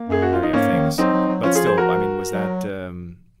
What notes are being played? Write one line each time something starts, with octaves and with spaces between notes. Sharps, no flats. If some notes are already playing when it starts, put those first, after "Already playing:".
Already playing: A#3
F#2 G#4
F#4
F4
D#4
G#2 A#3 C#4
F3
D#3
F#3 C4 D#4
F#3
F#3
F3 C#4 F4
F4 G#4
G#4 C5
F#4 A#4
F#3